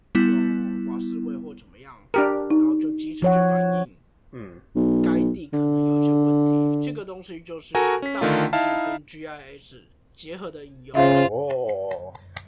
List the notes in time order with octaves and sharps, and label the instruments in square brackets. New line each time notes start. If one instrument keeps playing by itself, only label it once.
[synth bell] G3 B3 E4
[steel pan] D4 G4 A#4
[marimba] D#4
[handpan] F3 C#5 F#5
[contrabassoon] B1
D3
[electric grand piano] F#4 A4 A#4 G#5 C#6
C#4 B6
D3 D#3 A3 F4
D#4 E4 F5 A5
[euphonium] C#3 [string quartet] F4 C5 [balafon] E5 F5